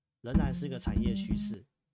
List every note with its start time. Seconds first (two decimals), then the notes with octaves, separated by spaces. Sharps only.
0.34 G3
0.42 F3
0.87 G3
0.96 G#3
1.05 G3
1.31 G#3